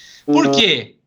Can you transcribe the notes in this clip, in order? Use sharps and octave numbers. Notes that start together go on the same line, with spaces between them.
D3
C#3